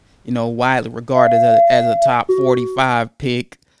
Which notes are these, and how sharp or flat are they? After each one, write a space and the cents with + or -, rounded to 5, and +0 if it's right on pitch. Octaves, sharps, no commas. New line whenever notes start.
F5 -45
F#4 +20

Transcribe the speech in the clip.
you know, widely regarded as a, as a top 45 pick